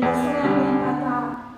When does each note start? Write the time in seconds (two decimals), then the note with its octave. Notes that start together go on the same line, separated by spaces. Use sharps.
0.02 E2
0.43 D3 G3
0.84 D3